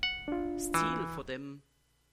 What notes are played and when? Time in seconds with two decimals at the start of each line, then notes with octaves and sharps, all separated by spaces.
0.03 F#5
0.28 D4 F4
0.74 E3